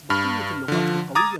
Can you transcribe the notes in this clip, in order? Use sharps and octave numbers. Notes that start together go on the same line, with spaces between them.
G2 B5 F6
D3 F3
A#5 D6 D#6 G#6 A6